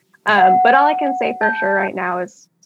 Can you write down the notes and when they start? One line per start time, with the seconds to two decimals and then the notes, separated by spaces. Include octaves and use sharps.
0.37 F#5
1.41 A5 G6